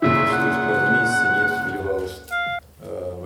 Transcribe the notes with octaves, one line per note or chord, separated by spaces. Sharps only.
A#2 C#3 E3 E5
F#5
F5